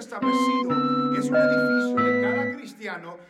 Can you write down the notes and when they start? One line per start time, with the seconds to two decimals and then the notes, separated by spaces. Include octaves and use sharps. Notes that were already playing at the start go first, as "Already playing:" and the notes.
0.22 B3 C4 C6
0.70 D3 C4 E6
1.32 B4 D#5 F6
1.97 A2 B4 E6 B6